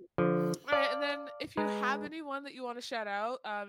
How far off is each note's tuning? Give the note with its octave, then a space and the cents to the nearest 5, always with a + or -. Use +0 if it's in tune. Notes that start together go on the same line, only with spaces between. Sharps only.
D3 -15 F3 +0
D5 +0 F5 +0 A5 +10
G#3 +0 B4 +0 A#5 +0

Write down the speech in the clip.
all right, and then if you have anyone that you want to shout out, um,